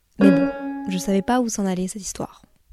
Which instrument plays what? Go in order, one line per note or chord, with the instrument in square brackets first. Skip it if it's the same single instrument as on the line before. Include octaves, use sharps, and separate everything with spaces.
[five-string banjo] C#4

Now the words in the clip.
Mais bon, je savais pas où s'en allait cette histoire.